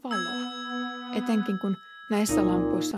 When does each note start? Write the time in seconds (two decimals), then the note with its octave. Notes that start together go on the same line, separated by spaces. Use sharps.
0.11 B3 E6 G#6
2.29 C2 A#2 D#4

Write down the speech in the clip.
valoa, etenkin kun näissä lampuissa